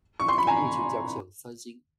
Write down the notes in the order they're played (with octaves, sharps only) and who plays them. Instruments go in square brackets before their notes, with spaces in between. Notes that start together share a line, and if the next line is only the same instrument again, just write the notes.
[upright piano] C#6
C6
B5
G#5 A#5